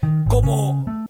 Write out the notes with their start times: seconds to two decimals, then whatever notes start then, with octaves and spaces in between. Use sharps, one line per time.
0.03 D#3
0.26 G#1
0.43 C#3
0.87 A3